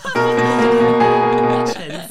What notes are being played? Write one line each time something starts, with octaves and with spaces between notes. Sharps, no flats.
B2 A#4
B2
A#3
B2
B2 G#4
A#3
B2